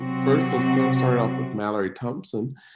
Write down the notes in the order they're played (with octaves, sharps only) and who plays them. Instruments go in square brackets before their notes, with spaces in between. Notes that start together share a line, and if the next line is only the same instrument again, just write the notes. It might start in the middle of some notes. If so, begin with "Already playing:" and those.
Already playing: [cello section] C3 F#3 C4 F#4